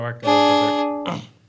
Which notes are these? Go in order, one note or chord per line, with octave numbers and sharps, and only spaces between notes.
D4 G#4